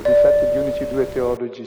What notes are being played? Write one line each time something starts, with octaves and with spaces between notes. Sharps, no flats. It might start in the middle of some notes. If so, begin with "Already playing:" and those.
D5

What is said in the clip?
Difatti gli unici due teologi